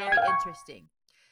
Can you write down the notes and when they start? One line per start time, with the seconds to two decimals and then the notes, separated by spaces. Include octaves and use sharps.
0.07 G5
0.12 G#6
0.17 F5
0.22 G5
0.28 C#6